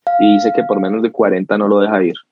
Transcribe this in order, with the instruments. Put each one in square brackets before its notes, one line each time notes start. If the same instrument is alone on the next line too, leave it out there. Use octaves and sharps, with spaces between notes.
[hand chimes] F5